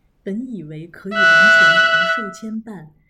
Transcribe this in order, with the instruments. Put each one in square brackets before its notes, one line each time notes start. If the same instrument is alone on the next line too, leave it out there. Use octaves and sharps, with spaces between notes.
[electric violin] E5 F#6